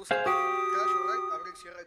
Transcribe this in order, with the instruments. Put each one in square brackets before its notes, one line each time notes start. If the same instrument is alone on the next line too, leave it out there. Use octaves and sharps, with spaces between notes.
[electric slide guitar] G#4 C5 F5
[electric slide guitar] F#4 G4 G5 [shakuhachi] D#6